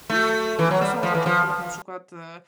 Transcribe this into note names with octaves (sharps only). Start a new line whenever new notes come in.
A3
E3
F#3
G3
F3
E3
F3